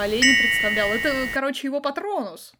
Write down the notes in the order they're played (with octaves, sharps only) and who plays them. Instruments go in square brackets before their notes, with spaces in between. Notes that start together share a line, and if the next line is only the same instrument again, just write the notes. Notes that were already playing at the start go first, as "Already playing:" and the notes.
[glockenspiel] A#6 B6 C#7 F7 F#7